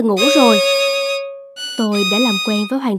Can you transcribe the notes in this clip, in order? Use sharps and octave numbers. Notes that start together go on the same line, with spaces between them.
C#5 D#6
F#6
D#6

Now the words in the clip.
ngủ rồi. Tôi đã làm quen với hoàng